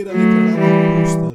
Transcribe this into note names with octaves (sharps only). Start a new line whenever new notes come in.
F#3 A3
E3 G3